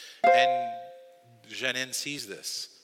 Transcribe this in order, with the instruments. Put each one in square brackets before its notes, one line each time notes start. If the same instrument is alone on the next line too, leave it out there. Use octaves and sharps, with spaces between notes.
[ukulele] C5 F5